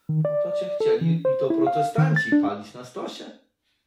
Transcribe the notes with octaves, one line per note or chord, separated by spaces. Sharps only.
D#3
D5
A4
E3
C5
E4
F5
D#3
A6
D4